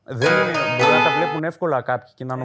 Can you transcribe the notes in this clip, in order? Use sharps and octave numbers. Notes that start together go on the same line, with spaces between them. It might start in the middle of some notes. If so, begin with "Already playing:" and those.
D#3 B4 G#5
D#4
B3 G#4 A4